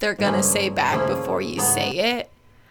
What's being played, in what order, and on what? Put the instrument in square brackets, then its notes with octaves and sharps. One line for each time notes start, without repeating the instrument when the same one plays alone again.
[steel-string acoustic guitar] G#2
[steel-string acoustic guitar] G2 [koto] C#3 F3 A#3 C#4 E4
[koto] C#3 F3 A#3 C#4 E4
[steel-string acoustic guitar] G#2 [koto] C#3 F#3 B3